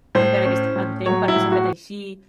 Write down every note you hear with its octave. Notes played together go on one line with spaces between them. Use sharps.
A2 C5
C#4
A2
F#3 C#5
E4
A2
F#4